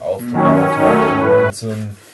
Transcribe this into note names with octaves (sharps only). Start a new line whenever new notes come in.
D#2 D#3 F#3 C#4
D#2 D#3 F#3 A3
A2 B4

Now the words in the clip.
aufgebaut hat und, und so ein